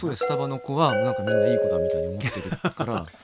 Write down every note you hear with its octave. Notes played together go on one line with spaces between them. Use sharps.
B4 F#5
C5 C#5 G5
G#4 C5 C#5 D#5